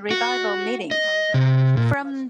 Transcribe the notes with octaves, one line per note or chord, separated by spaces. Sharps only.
F#4
D#5
C3
A#2